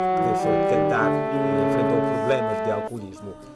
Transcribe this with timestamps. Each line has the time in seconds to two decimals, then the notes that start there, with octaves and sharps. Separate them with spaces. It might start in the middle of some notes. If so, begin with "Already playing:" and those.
Already playing: F#3
0.13 E3
0.42 E3 G3
0.71 D#3
0.99 D3 A3
1.29 C#3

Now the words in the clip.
que deixou de cantar e enfrentou problemas de alcoolismo.